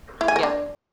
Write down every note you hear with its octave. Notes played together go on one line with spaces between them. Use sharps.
E4
G#5
A#4
D4